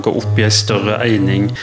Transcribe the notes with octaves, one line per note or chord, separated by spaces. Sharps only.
G#2
A#2
B2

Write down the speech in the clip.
gå opp i ei større eining,